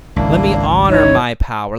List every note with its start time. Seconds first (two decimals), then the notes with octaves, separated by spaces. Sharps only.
0.16 G#1 C#2 A#3 D4 E4
0.90 D#4 E4 C#5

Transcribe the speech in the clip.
Let me honor my power.